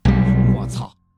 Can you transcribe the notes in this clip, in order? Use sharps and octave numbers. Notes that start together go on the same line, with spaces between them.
B1 G3